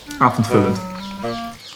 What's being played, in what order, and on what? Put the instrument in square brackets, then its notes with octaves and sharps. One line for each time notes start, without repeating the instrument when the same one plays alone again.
[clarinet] D4
C#4
B3
A#3
[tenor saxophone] B2 [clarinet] G3
[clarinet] F#3
G3
G3
[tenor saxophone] A#2 [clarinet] A#3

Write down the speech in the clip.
Avondvullend.